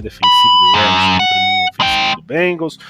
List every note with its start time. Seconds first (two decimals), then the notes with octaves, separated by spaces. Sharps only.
0.24 B5
0.74 F#2
1.19 F#5
1.81 G#3 G5